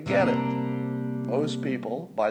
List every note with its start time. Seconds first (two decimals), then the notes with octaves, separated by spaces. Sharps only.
0.06 C3 G3 A#3 D4 C5 A#5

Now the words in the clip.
get it. Most people, by